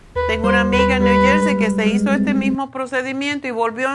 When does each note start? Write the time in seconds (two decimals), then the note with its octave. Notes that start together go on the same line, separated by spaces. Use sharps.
0.16 D#2 B4
0.44 G3 C5
0.72 D#2 B4
1.01 G3 B4
1.29 G#3
1.58 G#3
1.86 G#3
2.15 C4